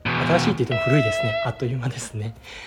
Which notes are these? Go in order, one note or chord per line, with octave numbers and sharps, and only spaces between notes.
E2 B2
E5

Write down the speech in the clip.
新しいって言っても古いですね。あっという間ですね。